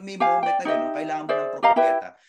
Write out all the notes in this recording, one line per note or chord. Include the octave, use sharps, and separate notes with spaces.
G4 F5 G#5
D5 G5
D#4 G4 D#5 E5
G#4 C5 D5 E5
G4 D#5 F5 A#5
E4 G4 B4 E5